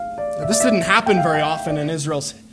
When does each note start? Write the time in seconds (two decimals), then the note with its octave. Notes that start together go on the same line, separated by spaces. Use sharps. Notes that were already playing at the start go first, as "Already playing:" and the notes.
Already playing: F5
0.18 D5
0.42 E5
0.51 D5
0.60 E5
1.06 G5
1.17 F5
1.34 G5
1.68 D5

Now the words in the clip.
Now, this didn't happen very often in Israel's